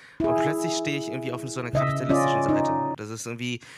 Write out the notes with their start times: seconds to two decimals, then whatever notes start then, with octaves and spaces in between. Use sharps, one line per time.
0.20 E4 G#4
1.73 C#3 D#5 E5
2.09 C#4 F4 D5 D#5
2.49 D#4